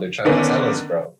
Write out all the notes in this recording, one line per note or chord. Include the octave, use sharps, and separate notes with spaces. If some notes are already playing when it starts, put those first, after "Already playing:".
D3 D#3 A#3 B3 C#4 D4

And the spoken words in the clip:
They're trying to tell us, bro.